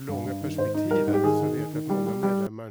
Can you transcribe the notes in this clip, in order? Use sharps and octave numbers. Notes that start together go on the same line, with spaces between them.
G2
G2
D#3
G#2 C5
D#4
G3 A#4
G#2
G4
D#3 G#4
D#3
D#3
D#3
G3
G3
G3